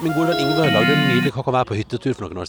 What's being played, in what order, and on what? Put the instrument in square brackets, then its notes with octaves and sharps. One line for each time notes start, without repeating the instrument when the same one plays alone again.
[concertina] F5
[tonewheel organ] E4 G#4 E5
D#3 F#3 B3
[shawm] F4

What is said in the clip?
Min gode venn Ingve lagde en nydelig kokk og væ på hyttetur for noen år